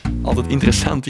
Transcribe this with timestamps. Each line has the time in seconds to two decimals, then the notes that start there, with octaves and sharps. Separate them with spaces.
0.05 A#1
0.32 E2
0.62 G1 D2